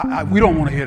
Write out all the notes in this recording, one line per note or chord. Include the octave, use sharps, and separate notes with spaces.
C4
G2
D#1 A#1 F3 G3
G1 B2 D3 E3